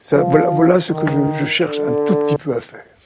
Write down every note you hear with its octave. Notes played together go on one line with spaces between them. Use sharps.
F3
D#3
D3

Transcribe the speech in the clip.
Voilà, voilà, ce que je, cherche un tout petit peu à faire.